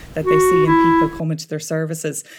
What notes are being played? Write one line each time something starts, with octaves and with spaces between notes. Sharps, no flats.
F#4
E4